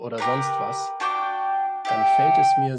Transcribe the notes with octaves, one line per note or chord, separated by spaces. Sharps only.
G4 A#4 B4
D4 F#4 G5 D6
G4 E5 G5